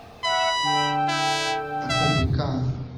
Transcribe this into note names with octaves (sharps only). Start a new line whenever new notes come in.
E5 F#5 B5
D3 G5 E6
E4
E5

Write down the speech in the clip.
Está complicado?